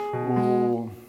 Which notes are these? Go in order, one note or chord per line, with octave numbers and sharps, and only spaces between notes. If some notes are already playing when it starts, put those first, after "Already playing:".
Already playing: G#4
B2
G#3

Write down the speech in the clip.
o,